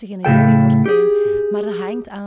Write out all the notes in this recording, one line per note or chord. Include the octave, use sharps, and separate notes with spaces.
A2 C#3 A4 G5
G4 G#4